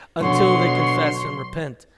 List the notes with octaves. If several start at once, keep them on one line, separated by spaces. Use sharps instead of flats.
B2 D3 F#3 D#4 C#5 C6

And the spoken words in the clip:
until they confess and repent